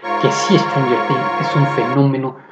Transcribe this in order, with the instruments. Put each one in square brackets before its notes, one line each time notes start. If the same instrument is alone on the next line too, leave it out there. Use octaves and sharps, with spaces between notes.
[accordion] G#2 F4 A#4 C#5 C#6